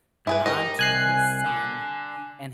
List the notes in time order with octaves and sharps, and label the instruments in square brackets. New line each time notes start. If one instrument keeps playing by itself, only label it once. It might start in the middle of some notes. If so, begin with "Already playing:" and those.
[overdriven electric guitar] G2 [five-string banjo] E4 G#4 B4
[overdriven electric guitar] D#4 [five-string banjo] G4 A#4 D#5
[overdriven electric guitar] C2 [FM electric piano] G#5 F#6 C7
[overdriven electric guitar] D3